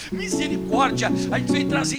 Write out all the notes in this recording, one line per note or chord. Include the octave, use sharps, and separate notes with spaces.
F#3
C#4 E4 A4
F#3
C#4 E4 A4
B2
F#3 C#4
B2
F#3 C#4
D#3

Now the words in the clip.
misericórdia, a gente veio trazer